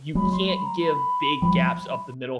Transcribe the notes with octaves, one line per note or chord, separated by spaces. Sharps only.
F#3 G#3 B5
C6
B5
A#5
B5
F3 G3